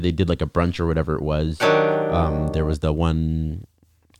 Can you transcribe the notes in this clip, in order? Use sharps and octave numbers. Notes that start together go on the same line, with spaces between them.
D#3 F#3 D4 G4 F#5